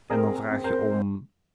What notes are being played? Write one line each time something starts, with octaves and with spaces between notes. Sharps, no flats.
C4 G#4 A#4
C4
A#4 C5